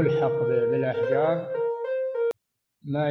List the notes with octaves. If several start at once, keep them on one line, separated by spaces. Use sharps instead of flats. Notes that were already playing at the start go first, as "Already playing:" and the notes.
Already playing: A#4
A#4
C5
A#4
C5
A#4
C5
A#4